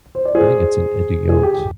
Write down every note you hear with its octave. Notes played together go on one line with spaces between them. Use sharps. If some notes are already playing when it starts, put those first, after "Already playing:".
C5
D5
G#4 C5
G#4
G4